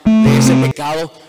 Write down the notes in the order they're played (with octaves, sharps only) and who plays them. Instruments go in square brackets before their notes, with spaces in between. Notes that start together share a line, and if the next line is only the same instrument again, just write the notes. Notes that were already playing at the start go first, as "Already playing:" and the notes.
[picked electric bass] A3
C3
C4